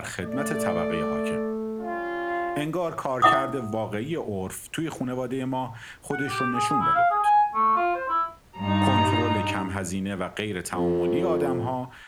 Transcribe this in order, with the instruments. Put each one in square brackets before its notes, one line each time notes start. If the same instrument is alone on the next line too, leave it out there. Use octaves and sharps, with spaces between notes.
[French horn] A3 [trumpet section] D5
[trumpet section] G3 C#4 F4
[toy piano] E4 E5 F#5 D6 D#6
[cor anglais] F#5
G4
G#4
G#4
E4
F5
G#4
G#5
A3
F4
C5
E4
[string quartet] G2 A#5 [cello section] G3 D#4
[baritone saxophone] F2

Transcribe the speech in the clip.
خدمت طبقه حاکم. انگار کارکرد واقعی عرف توی خونواده ما خودش رو نشون داده بود. کنترل کم هزینه و غیر تعاملی آدم ها